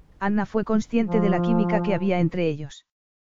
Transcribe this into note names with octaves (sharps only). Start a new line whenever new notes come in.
F3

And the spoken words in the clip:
Anna fue consciente de la química que había entre ellos.